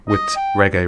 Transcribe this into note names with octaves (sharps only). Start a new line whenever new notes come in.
D#5
G5